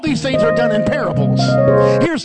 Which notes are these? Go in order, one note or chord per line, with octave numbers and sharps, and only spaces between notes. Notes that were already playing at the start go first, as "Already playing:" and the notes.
D#3 A#3
C5 D#5
C3 G3 A#3
F5
D#5
C#5
G#4 C5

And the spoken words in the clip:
these things are done in parables. Here's